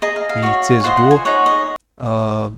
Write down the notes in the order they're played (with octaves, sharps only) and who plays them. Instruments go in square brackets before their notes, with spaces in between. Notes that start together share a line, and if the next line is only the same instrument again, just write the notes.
[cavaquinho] G#4 D#5 A#5
F5
F5
F#4 C#5 F5
G#5
F4 C5 D#5 F#5
F#5
G#5
D#4 G#4 C#5 F#5
D#5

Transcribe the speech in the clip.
i CSGO, uh,